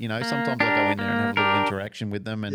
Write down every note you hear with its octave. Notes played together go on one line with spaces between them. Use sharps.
A#3
D4 G4 A#4
A#3
D4 G4 A#4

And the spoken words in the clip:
You know, sometimes I go in there and have a little interaction with them, and